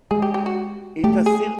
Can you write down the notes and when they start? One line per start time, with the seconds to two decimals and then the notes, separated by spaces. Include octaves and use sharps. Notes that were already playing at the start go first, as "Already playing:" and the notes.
0.11 G#3 G#4
0.22 G4
0.34 G4
0.46 F#4
1.04 A3 G4
1.26 G#4